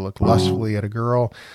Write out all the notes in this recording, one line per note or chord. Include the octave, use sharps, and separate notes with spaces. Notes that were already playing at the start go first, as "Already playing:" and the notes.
G2 C#3 F#3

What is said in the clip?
look lustfully at a girl.